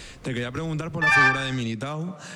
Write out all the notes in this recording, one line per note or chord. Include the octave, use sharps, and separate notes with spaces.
G5 A5 D6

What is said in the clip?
Te quería preguntar por la figura de Militao.